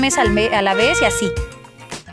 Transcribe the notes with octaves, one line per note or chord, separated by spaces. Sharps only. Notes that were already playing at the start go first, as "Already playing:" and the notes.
F4
A#4